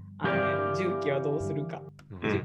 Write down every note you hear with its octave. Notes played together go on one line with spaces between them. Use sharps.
E3 G4 A#4 D5 F5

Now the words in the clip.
えー重機はどうするか、